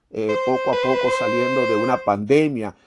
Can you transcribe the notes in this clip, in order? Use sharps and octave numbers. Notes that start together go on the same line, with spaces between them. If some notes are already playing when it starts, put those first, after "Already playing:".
C5
B4
C5
B4
C5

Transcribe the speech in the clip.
eh, poco a poco saliendo de una pandemia.